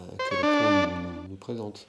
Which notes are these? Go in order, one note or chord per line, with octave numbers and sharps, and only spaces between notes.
C5
C#5
D4